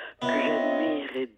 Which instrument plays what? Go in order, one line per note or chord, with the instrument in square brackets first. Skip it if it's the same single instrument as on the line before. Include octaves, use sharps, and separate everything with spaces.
[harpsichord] B3 [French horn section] C4 F4 C#5 [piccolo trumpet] D#5 [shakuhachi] E5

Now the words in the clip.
que j'admire